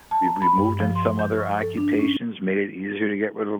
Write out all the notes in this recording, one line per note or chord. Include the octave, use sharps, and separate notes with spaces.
A5
A#5
B5
G2
F3
C6
G6
C#6
A4
D4
C#4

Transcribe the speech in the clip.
we've, we've moved in some other occupations, made it easier to get rid of a